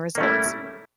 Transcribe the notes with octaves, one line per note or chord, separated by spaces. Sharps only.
G3 A3 A#3 C#4 E4